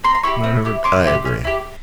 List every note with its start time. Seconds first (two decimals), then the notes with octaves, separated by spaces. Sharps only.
0.04 C4 A#5 C6
0.15 C6
0.23 E4 G4 B5 C#6
0.44 C4
0.65 E4 G4
0.84 C#4 C6 D6
1.04 E4 G4
1.25 C#4
1.44 E4 G4